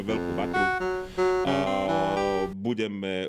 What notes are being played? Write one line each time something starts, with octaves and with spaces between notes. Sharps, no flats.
F2
F#4
F#3
F#3
C#3
C4
E3
G4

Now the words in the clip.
veľkú vatru, uh, budeme